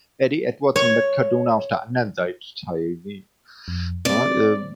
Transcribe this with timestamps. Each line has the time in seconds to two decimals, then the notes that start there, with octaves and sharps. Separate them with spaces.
0.76 C#5
3.68 F2
4.05 C4 D5